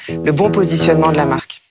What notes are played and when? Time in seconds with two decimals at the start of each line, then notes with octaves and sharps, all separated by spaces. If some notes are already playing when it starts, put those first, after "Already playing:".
0.08 E2
0.44 E2
0.80 E2
1.15 E4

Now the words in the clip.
le bon positionnement de la marque.